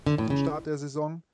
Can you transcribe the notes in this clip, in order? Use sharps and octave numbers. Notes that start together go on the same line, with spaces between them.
D3
A2
C#3